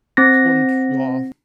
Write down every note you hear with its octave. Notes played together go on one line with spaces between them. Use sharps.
C4 A#6